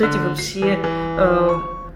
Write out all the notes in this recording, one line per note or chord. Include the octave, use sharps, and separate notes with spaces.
D3
C7
E3
E3
C#6